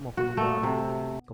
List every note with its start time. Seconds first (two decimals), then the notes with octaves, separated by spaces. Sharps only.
0.17 F#4
0.37 A3
0.63 C3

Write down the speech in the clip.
mau keluar ke